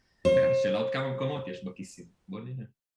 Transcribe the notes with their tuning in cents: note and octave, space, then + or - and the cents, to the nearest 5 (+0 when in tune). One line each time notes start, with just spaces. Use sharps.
C5 +40